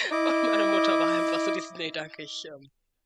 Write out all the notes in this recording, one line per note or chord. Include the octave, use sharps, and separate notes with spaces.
E4 D#5 D6